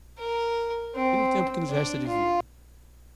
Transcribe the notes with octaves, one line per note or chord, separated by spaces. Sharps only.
A#4
C4
D4
F4